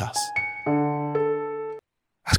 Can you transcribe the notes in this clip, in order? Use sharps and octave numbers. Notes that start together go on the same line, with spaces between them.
G#5
C#7
D3
A4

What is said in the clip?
us. That's